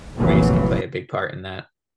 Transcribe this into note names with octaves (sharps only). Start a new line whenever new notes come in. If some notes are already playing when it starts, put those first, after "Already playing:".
F1 B1 A#2 C#3 E3 F#3